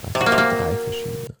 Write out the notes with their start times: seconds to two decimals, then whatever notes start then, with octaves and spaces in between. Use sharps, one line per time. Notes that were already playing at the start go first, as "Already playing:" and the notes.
0.15 C3
0.21 F#4
0.26 A#3
0.32 C3
0.38 A#3